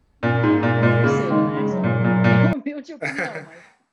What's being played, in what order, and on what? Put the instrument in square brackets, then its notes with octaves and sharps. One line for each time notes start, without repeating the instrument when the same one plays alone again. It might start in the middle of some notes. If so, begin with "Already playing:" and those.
[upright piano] A#2 [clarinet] C#4
[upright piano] G#2
[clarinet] A#3
[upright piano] A#2
[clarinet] G#3
[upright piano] A#2
[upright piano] C#3 [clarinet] A#3
[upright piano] D#3 [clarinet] G#3
[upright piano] C#3 [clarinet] G#3
[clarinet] F#3
[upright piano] A#2
[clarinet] F#3
[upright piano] A#2
A#2